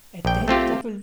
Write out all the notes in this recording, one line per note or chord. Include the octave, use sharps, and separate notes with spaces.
A#1 G5
A3 C4 F4 G4